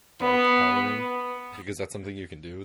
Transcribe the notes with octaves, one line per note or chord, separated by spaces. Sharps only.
B3